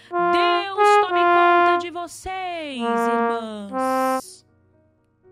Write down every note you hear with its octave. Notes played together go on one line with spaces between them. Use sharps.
F4
G#4
F4
A#3
C4